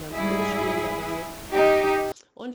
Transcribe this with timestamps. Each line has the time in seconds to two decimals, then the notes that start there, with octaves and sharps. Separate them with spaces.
0.15 G#2 G3 E4 G#4
1.54 D#4 G4